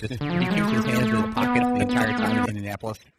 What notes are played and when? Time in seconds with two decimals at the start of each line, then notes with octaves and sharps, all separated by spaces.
0.21 D3
0.30 F3
0.40 F#3
0.51 G#3
0.68 A3
0.85 A3
1.03 A3
1.37 B3
1.89 B3
2.07 B3
2.18 A3
2.29 B3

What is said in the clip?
Just, he keeps his hands in his pockets the entire time in Indianapolis,